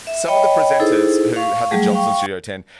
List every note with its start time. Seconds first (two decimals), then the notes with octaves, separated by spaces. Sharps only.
0.07 E5
0.28 C#5 D#5 G5 B5
0.79 D#4 E4 G#4 A4 C5
1.36 F5 C#6
1.71 F#3 G3 A3 G#4
1.91 F5 G5 C#6